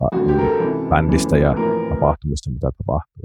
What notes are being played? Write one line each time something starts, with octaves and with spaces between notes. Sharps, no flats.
A1 G2 D3 F#4
G4
A#4
A4
C#2 C3 E3
F1 D#2 C#3 E3
A#1 A2 E3 A#4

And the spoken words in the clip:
niin kuin bändistä ja tapahtumista, mitä tapahtuu.